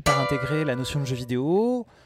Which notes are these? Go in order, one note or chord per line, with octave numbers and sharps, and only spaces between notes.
B4 D5 F5